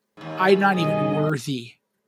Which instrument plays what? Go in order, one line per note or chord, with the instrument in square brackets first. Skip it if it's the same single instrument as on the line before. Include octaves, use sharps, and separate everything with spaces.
[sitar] D#2 G#2
[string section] G2 B2 D#3 [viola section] D#5 [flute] G#5